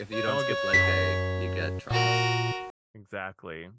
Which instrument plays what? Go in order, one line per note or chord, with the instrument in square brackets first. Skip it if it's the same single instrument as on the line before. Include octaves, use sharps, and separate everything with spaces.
[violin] C#5
[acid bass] F#2 [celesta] B6
[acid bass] A#2 [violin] F#4 A#4